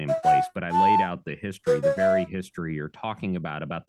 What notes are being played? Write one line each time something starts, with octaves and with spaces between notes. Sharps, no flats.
E5
F#5
A5
B4
C#5
E5